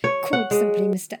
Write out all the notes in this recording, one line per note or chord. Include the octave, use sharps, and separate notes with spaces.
C#5
F#5
G#3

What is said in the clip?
called simply Mr.